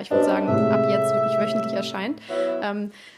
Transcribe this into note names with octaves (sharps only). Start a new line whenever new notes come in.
F#2 D4 B4 C5 D#5
A2 C3 G#3 E5
F#3 B3 E4